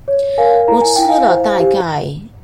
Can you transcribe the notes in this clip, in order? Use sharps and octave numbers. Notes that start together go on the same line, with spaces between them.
C#5
A#4 F5 G#5
E4 A#5
G#5
E4 G5
F5 G#5
C5
G4